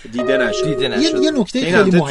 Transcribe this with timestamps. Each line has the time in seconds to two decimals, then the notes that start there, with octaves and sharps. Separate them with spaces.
0.19 F#4 D#5
0.28 G#4
0.38 F#4
0.46 G#4
0.55 F#4
0.64 G#4
0.73 F#4
0.83 G#4
0.93 F#4
1.01 G#4
1.10 F#4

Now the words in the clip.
دیده نشد. دیده یه, نشد. یه نکته این خیلی البته مهم.